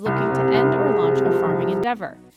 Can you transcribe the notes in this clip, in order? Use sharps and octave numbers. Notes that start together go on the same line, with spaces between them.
C2
C3
C2
G#3
C3
F3
C2